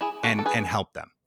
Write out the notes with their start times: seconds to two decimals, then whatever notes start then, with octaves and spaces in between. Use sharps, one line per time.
0.01 E4 G#4
0.23 F#4 A4
0.39 A4
0.46 G#4 B4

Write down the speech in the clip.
and and help them?